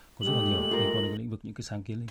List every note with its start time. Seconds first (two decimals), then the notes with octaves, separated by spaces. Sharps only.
0.21 A#2 G#3 A3 G4 F#7
0.71 F4 A#4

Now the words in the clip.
có rất là nhiều liên quan đến cái lĩnh vực những cái sáng kiến liên